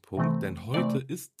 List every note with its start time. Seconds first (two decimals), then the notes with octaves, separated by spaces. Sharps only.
0.17 C3 E3 A3 C4
0.74 C3 E3 A3 C4 D5